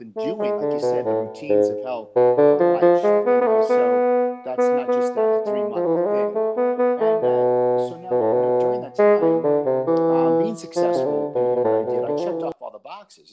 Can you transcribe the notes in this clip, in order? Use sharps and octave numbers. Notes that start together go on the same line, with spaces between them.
A3
G#3
D3
B2
A2
G#2
B2
D3
F3
F3
G#3
B3
B3
A3
B3
B3
B3
A3
G#3
F3
E3
F3
G#3
A3
B3
B3
A3
B2
B2
A2
B2
G#3
E3
D3
C3
E3
F3
C3
D3
B2
B2
A2
B2
D3
F3
E3